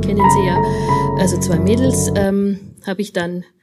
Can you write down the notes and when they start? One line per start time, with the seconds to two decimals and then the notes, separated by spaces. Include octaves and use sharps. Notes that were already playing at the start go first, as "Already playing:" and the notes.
Already playing: G1 F#2 A3
0.19 B5
0.24 C#3 A#5
0.56 A3 A#5
0.88 C#3 B5
1.20 F#2
1.53 F#2
1.84 D3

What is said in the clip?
kennen sie ja, also zwei Mädels, ähm, habe ich dann